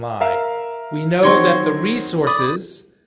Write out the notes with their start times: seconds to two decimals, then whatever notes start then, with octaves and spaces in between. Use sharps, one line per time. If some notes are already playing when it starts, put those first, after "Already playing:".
0.21 A#4 E5 F5
1.23 D#3 F#3 C4 C#5 C6 C#6
2.27 D5 B5 D#6